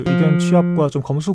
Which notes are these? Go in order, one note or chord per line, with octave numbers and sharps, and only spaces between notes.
F3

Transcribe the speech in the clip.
의견 취합과 좀 검수